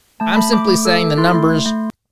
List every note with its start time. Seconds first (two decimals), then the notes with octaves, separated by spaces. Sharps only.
0.20 A3 A5
0.36 A3 B5
0.53 A3 D6
0.68 A3
0.85 A4
1.01 A4
1.17 E4 C6
1.34 A3
1.50 A3
1.66 A3